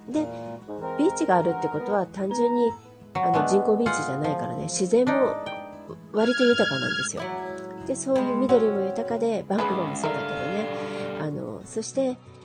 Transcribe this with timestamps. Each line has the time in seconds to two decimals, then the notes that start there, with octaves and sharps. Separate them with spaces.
0.08 A#2
0.68 G#2
0.81 G#3 A#3 C4 A#4
1.47 G2 C5 F#5
1.79 B3
2.31 B3 B4 A#5
3.15 F#3
3.34 G#3 A3 B3 D4
3.86 F4 G#4 F5 F#5
4.24 F3
5.07 D4 D#4 D5
5.46 G5
6.15 F6 G#6
7.17 F#3 E4 D5
8.16 G3 G#3
8.49 C4 C#4 F#4
9.58 C#2 G#2 G#3 B3 B4
10.04 D3 G3 A#4 E5 F5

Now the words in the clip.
で、ビーチがあるってことは単純にあの人工ビーチじゃないからね、自然も割と豊かなんですよ。で、そういう緑も豊かで、バンクーバーもそうだけどね。あの、そして